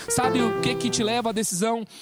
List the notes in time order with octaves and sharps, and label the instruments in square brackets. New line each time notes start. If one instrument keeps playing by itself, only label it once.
[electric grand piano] A#4
A2 F3 A4
G4
C3 E3
B2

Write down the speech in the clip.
Sabe o que que te leva à decisão